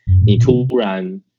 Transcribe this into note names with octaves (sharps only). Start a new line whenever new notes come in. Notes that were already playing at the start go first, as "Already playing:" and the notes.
F#2
A2
A#2
C#3
C3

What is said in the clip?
你突然